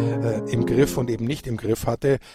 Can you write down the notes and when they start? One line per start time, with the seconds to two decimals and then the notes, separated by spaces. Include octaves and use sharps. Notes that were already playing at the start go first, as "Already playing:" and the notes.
Already playing: A#2 C#3
0.13 C#4
0.35 G#3
0.58 F2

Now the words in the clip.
äh, im Griff und eben nicht im Griff hatte,